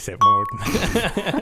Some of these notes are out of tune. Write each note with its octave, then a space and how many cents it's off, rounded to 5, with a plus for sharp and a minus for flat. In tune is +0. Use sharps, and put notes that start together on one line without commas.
C#6 +0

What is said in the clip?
se på meg, Morten.